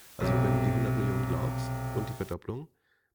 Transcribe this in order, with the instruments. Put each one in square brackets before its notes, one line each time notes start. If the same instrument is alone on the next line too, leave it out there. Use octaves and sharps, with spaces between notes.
[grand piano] B1 C3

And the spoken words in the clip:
Also wenn du die 100 Millionen glaubst und die Verdopplung,